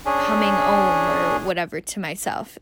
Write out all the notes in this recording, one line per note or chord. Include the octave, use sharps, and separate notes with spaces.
C#4 D4 G#4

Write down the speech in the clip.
humming om or whatever to myself.